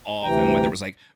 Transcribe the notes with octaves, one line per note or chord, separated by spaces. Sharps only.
D2 C3 E3 G5 A#5